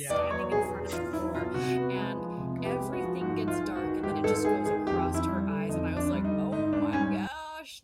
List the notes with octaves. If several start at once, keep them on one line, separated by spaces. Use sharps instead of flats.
E2 D5
F#3 C#5
B2 G#4
E2
E2 F4
F#3 E4
B2 F4
C3 F#4
B3
G#3
F3
C3
B3
G4
G#3
F#4
F3
G#2 F#4
G#2
F4
G#3
F#4
D#3
G#2 G4
G#2 A4
G#3 G#4
D#3 G#4
F2 G4
F2
E4
G3
D3
F2 D#4
F2
D4
G3
D#4
D3
G#2 D#4
G#2 D4
G3 C#4